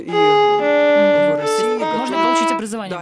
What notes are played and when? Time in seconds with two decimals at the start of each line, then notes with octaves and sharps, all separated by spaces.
0.11 G#4
0.62 D4
1.41 A4
1.80 D#4
2.14 E4